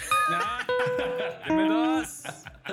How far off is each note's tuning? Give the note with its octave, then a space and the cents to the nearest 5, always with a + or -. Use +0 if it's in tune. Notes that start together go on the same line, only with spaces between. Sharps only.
D#6 -10
B4 +15
D#4 +25